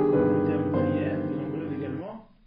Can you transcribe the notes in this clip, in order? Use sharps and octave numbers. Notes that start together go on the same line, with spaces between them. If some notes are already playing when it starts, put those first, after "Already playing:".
Already playing: G1 G2 D#3 D4 G4 G#4
G1 G2 D#3 B4
G1 G2 D#3 C5